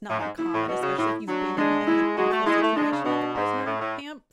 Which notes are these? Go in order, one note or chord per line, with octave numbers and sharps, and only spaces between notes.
A2
G#2
E4
A2
B2 F#4
C#3
A2 E4
F#3 D4
G#3 D4
E4
G#3 F#4
A3
G#3 E4
A3
G#3 D4
C#3
B2 D4
G#2
A2
A2